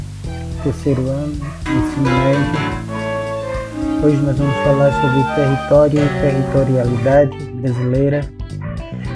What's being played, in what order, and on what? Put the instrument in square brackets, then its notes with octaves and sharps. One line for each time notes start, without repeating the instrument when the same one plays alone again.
[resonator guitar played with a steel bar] B2 [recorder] D#4
[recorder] D4
[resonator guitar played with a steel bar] C4 C#4 B4 [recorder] F4
[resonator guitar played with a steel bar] C#3 A3 [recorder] D4
[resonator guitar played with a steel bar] A2 C3 F#3
[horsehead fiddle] A3 C#5
C5
C#4 D#4
A4 C#5
A#4 A5
D#5 G5
[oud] C3 F#3